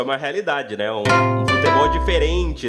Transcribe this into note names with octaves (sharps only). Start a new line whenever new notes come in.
A2 C3 F4
G2 D5
E4
B1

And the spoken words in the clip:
é uma realidade, né? Um, um, futebol diferente,